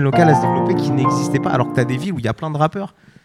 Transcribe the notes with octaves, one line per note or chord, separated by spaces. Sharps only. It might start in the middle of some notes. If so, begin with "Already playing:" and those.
A#2 F5
G5
F3
A5
F3 A#5
A#2
D3
D3
F3 C6